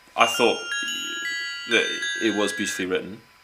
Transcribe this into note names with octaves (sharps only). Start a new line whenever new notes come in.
F7
F6
G#6
F#7
B6
G6
G#6